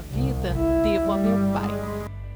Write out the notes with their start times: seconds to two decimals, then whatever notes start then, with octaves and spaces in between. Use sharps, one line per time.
0.11 C2
0.55 E4
1.05 G3
1.58 G#3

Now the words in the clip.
vida devo a meu pai.